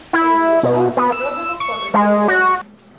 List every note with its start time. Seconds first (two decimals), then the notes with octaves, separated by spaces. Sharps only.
0.13 E4
0.63 B2
0.97 B3
1.12 E6
1.60 C#6
1.94 G#3
2.28 F#4